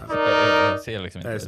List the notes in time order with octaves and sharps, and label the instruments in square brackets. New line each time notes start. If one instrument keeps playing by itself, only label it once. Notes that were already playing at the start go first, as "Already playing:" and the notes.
[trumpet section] D#4 A#4 D5